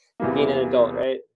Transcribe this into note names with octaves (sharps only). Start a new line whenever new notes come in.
E2 C3 E3 G3 A#3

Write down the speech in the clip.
and being an adult, right?